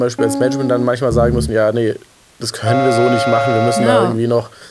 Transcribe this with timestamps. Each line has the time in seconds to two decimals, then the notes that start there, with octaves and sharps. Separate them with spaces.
0.19 C#4
1.11 D2
2.67 C#5 F5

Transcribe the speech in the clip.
Beispiel als Management dann manchmal sagen müssen, ja, nee, das können wir so nicht machen, wir müssen ja. da irgendwie noch